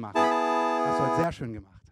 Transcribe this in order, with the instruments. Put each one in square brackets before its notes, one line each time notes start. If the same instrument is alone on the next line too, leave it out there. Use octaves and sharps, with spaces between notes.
[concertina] B3 E4 G#4 A5
B5
A5